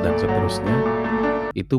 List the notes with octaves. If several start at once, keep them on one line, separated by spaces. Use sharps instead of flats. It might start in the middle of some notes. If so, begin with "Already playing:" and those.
Already playing: A3 D5
A#2
F#3
A#2
A3
A#2
A3
D4